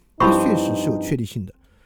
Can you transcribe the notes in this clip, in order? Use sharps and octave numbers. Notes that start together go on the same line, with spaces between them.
G2 F3 C4 D#4 E4 B5 C#6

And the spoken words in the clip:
它确实是有确定性的。